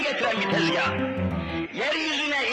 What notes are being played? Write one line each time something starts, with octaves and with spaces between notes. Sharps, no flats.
C#5
G3
E3
C5
G2
C4
F#2
E2
E3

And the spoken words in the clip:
getiren bir tezgah, yeryüzüne